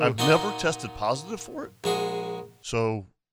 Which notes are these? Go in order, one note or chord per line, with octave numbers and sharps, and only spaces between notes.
A#2 D#4 F#4 D5 D#5 C6
A#1 G#3 F#4 G#4